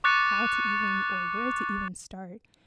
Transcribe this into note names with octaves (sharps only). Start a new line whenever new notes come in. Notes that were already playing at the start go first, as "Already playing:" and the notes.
C#6 D6 F#6 A6 C#7